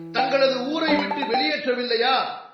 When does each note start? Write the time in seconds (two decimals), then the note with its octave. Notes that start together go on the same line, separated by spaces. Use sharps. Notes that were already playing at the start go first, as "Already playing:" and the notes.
Already playing: E3
0.18 G5
0.88 G3 D4 A5
0.99 B5
1.11 A5
1.22 A5
1.34 G5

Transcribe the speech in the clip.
தங்களது ஊரை விட்டு வெளியேற்றவில்லையா?